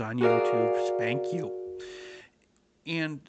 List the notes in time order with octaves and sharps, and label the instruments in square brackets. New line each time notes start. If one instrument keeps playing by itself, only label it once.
[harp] F#4 G#4 A#4 D5 F5